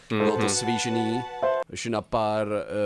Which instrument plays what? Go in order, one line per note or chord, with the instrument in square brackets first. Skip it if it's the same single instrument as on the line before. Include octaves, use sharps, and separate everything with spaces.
[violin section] F#4 B4 F#5 A5 [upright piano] A4 C5
[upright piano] C5 E5